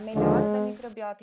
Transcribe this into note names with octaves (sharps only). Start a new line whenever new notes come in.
D#2 D3 F3 G#3